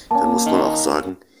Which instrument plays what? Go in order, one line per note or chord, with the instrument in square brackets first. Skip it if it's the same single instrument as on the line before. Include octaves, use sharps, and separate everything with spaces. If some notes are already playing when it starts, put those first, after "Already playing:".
[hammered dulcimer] A#3 C#4 [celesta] A5
[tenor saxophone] D#3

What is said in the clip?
dann muss man auch sagen,